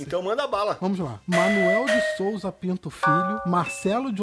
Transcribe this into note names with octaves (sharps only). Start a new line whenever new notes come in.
E5
D#5
C#5 G5 A#5 C#6 D6 F#6
E7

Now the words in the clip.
Então manda bala. Vamos lá. Manuel de Souza Pinto Filho, Marcelo de